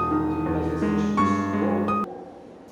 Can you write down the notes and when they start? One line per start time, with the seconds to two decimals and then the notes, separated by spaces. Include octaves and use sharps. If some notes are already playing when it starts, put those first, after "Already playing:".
Already playing: E1 D#6
0.11 D#3
0.46 E2
0.82 G#3
1.17 G2 C#6
1.53 G#3
1.88 D#6